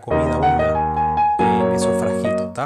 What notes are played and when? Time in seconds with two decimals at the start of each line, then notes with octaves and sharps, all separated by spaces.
0.10 D#2 D#3 A#3 D#5
0.26 D#5
0.43 F#5
0.59 D#5
0.75 G#5
0.97 G#5
1.17 G#5
1.39 F#2 F#3 A#3 G#5
1.60 C#5
1.82 C#5
2.02 C#5
2.25 D#5